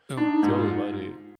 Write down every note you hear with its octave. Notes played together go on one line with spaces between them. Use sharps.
D4 D#4
D#4
G#2 G4
F4